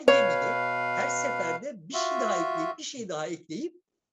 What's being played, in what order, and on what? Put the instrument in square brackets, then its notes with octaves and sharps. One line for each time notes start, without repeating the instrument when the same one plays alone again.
[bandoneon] B2 B4 F5 [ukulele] C#5
[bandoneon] F4 F#4 E5